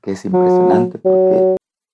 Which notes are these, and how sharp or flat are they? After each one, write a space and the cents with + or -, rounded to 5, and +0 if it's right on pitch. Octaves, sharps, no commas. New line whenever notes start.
F#3 -35
F#3 +20